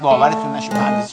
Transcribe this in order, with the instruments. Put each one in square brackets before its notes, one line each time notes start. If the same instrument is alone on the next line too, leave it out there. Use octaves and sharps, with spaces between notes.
[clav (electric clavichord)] A3
[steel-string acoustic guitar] G#3 D#5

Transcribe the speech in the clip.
باورتون نشه به اندازه